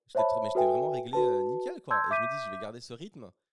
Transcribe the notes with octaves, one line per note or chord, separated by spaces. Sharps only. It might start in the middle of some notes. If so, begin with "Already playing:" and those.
C5 C#5 E5 A5 B5
F#4 A4 B4 E5 G5 G#5
F#4 B4 A5
A5 C6 E6 G6 G#6
E5 D6 G6 B6 D#7